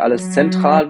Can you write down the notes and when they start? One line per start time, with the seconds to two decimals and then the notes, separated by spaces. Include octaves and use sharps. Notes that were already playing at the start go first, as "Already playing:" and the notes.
0.12 F#3